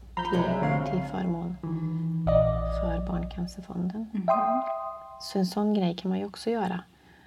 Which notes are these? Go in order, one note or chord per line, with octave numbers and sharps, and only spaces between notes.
F3 A#5 B5 G6
C3 F#3 G#3
E5
D3 C4 C#5 F5
D#3 E3
A#1 D5 D#5
E5 G5 C6 D#6